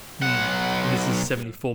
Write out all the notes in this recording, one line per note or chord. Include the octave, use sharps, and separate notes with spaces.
B1 F#5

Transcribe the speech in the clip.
Hmm. And this is seventy-four